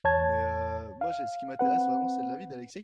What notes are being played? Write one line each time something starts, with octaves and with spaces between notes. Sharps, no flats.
E2 C#5 A5 G#6
F5
C4 B4 F#5